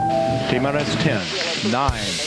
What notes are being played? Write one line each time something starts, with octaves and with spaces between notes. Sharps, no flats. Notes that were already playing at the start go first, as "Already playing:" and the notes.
Already playing: A#1 G#2 E3 G5
E5
C#2 B2
A#1 G#2 E3